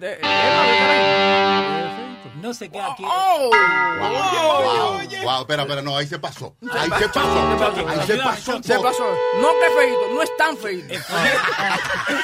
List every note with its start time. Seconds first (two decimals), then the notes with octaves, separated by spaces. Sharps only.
0.23 G3 D4
3.52 A#5 D#6 F6 G#6 B6 C7
6.66 B4
7.16 D#2 G4 G#4 C#5 E5 A#5
8.73 A4 B4